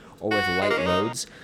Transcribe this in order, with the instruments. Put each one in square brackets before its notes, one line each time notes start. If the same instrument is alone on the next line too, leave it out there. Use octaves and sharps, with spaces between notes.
[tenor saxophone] F#4
G#3
A#3
C#4
D#4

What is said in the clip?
or with light loads.